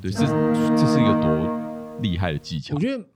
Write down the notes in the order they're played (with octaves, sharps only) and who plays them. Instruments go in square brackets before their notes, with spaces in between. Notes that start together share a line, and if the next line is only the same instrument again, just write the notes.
[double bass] D#3 A#3